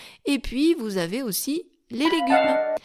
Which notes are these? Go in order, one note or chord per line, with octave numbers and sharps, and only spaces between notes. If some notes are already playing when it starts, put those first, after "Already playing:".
B5
F5
D#5 F5 F#5 A5
D4